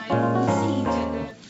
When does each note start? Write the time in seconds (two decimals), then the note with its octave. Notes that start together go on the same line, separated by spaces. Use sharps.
0.10 A#2 G#3 C#4 F4
0.23 F4
0.35 F#4
0.47 G#2 F3 G#3 C#4 A#4
0.57 A#4
0.85 D#2 D#3 A#3 C#4 C5